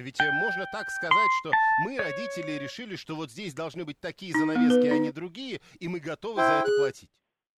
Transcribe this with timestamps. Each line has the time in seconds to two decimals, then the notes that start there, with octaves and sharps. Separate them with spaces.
0.20 G5
1.11 C6
1.53 A5
1.99 C#5
4.34 D#4
4.55 B3
4.70 B4
4.91 D#4
6.37 E4 C5 G5
6.65 G#4 F#6